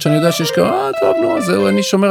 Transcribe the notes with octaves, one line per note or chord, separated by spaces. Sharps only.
E5
E5
D5
A#4
C5
E5
E5
D5
C5